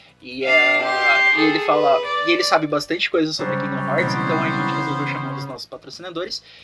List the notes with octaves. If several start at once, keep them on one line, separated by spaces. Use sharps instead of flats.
D4 F5
G4 C6
G#4 A4
B4
D5
C#3 F#3 G3 C5
B2 E3 B3 C4 C5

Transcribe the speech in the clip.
E, é, e ele fala. E ele sabe bastante coisa sobre Kingdom Hearts, então a gente resolveu chamar um dos nossos patrocinadores.